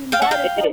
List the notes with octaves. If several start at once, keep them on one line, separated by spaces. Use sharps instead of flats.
F5 G5
E5 F#5
F5 G5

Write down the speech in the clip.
invited so